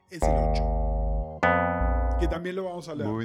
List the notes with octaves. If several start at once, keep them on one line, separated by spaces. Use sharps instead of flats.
G#1 D#2
F2 B3
A#1